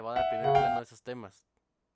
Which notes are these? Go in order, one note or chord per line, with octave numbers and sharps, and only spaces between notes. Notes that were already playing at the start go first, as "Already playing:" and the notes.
E5 F#5
C#3 F#5
F5 G5